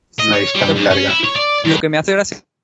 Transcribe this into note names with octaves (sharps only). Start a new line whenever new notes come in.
D#5
C#5
G3
F#2
C#4
E4
C#5
D5
G2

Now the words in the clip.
una lista muy larga. Lo que me hace gracia